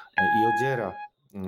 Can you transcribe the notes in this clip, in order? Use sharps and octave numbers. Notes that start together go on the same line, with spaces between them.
G#5